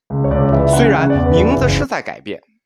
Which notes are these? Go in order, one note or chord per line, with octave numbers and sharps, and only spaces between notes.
C#2
C#5
C#2 D5
E3 E5
C#3 F#5
C#3 F#5
E2 D5
B4
E3
F#1